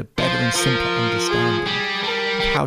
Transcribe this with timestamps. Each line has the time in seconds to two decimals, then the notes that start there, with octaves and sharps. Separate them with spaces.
0.18 F3 C5
0.55 F3 A#4
1.29 G#4
1.67 G3
2.04 G3 A#4
2.40 G3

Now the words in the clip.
a better and simpler understanding of how